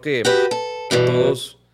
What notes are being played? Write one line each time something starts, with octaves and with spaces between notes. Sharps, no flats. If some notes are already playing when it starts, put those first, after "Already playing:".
F#4 G4 B4
A4
G2 B2 E3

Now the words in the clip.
que, que todos